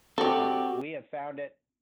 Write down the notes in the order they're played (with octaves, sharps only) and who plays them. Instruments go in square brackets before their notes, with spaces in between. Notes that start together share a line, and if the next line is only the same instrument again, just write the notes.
[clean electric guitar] C4 F#4 G4 [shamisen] A4 D5